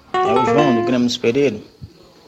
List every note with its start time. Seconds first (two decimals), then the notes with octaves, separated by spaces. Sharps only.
0.14 F#4
0.25 G4
0.36 A4
0.47 A#3
0.58 F4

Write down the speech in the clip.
É o João do Grêmio dos Pereira.